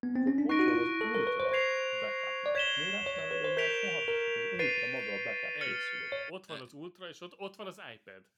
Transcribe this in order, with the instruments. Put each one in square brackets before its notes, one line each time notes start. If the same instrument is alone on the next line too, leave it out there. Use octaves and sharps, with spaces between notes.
[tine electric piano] B3
C4
C#4
D4
[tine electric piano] D#4 [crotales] C#6 F#6 A#6 D7
[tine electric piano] F#4
F4
E4
A4
A#4
B4
C5
[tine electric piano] C5 [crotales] G#6 C7 F7
[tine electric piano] D5
[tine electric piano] C#5 [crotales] G#6 B6 E7 G7
[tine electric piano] C#5
C#5
B4
C5
[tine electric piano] A#4 [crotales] G6 B6 D7 F7
[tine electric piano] A#4
[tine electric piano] B4 [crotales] A6 C7 D#7
[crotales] F6 A6 C#7
[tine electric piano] C#5